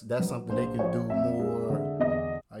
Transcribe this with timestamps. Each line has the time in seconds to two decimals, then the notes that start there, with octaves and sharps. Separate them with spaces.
0.19 F#3 B4
0.49 A#1 C5
0.79 F3 C#5
1.10 F2 E5
1.40 G#3
1.70 D3
1.99 E2 D#5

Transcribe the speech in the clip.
that's something they can do more. I